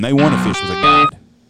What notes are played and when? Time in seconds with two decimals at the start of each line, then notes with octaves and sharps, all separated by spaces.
0.18 B1
0.54 G4
0.83 D3 D#6